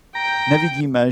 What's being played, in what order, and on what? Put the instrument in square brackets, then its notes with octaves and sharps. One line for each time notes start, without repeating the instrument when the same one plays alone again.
[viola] G5 [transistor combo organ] A#5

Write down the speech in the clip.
Nevidíme,